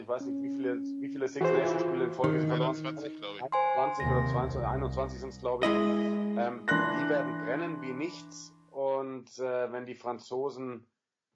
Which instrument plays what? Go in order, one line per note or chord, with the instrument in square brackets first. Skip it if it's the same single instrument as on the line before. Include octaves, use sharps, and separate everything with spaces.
[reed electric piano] C#4
[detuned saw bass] E3 [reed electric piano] F#4 G#4 C5
[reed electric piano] F4
[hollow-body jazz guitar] D#3
[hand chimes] C5 G#5 C6
[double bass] D#2 C3 [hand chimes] A#6
[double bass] C2
[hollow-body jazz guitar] G#3 E4 D#5
[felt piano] E3 D4 C6 F#6 A#6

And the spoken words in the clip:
Ich weiß nicht, wie viele, wie viele Six Nation Spiele in Folge sie verloren haben. 21, glaube ich. 20 oder 22, 21 sind es, glaube ich. Ähm, die werden brennen wie nichts. Und äh, wenn die Franzosen